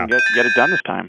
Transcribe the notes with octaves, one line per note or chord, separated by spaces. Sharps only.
G6
D#7
A6
G#6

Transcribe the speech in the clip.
and get get it done this time.